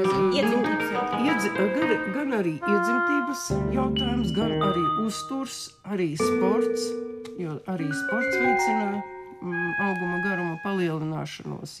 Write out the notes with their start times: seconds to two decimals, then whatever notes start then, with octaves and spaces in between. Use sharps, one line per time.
0.04 G3
0.42 G#4
0.64 D#4
0.80 A#4
0.95 B3
1.12 G#3
1.28 E4
1.55 C5
1.82 D#4
2.62 F4
3.50 D2 C3 G3
3.96 F#7
4.41 D#3
4.61 D#6
6.20 B3 A4 A#4
7.79 C#4
7.91 F#6
8.09 C5
8.21 C7
8.33 F#4
8.44 G5
8.59 A#5
9.53 G#5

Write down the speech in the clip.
nezinu, iedzimtības nu, jautājums. Iedzi, gar, gan arī iedzimtības jautājums, gan arī uzturs, arī sports, jo arī sports veicina mm, auguma garuma palielināšanos,